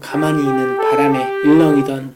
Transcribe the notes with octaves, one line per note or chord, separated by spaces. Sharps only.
G4
G4
A4
G4